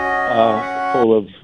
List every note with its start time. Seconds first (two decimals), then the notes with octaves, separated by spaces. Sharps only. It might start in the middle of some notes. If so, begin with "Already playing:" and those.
Already playing: C#4 F#4 D#5
0.56 E5
0.62 F#5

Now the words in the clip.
uh full of